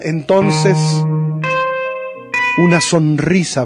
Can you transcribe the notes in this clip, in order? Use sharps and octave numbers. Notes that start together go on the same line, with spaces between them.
D#3
C5
B4